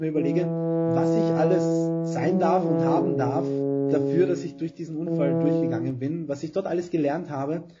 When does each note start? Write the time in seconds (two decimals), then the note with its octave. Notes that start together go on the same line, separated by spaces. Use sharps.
0.17 E3
2.27 F#3
2.62 E3
2.96 C#3
5.07 E3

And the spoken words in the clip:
mir überlege, was ich alles sein darf und haben darf, dafür, dass ich durch diesen Unfall durchgegangen bin, was ich dort alles gelernt habe